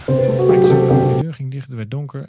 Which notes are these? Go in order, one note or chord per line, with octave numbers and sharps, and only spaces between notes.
C3 C5
B4
A3 A4
F#4
F#3 G4
G4
C3 A4
C3 G4